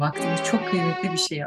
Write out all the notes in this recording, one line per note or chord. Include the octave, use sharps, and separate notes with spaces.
E3 G#3 C#4 G4
F#4